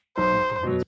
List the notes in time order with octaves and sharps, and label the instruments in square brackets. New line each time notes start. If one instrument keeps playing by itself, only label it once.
[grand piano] B1 [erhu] C5
[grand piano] B2 F#3